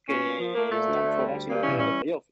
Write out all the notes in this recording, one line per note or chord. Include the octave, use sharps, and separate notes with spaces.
A#2 C#4
A#2
F3
A3 A#3
A#2 A3
D2
D3
G3
D2
G2 A#3
E3 C#4
G3 C#4